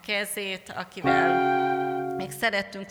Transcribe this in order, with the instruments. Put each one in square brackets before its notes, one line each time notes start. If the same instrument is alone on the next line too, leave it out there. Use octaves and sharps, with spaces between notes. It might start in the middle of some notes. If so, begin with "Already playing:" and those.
[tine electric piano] C#3 F#4 F5 [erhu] G5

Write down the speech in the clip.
kezét, akivel még szerettünk